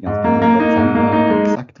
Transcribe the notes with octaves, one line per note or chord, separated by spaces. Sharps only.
G#2
A#3
A#3
D#4
G#2
A#3
D#4
G#3